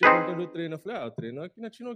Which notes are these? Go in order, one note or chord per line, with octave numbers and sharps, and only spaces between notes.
C4 D#4 G#4 B4